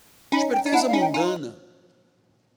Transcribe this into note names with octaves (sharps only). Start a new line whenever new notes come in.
C#4 D#4 B5
G5
D#4
D4 E4 F#5
F5
C#4 D#4
G5
D#4 F4 G#5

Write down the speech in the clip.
Esperteza mundana.